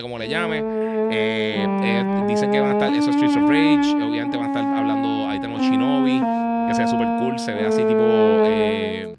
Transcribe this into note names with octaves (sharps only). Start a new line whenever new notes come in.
A3
G3
G#3
D4
C#4
C4
A#3
A3